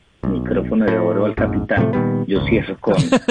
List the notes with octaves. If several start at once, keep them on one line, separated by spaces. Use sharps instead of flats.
B1
A2
A#1 F2 G#2
A2 C3 F3 A3
A#2 D#3 G3 B3
G#1 C#2